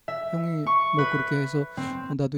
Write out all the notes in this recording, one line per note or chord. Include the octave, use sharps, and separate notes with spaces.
E5
C#6
B4
C4